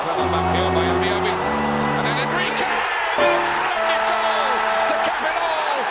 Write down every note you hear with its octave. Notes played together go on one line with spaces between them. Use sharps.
F2 F#4
D2 B4
D#2 F4 D5
A3 E5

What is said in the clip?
clever back heel by Ameobi. And then Enrique with a splendid goal to cap it all.